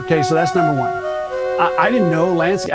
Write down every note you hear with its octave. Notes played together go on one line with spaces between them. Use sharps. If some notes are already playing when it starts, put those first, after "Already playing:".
Already playing: F#4
F#5
F#5
F5
F#4 F5
D#5
C5
C#5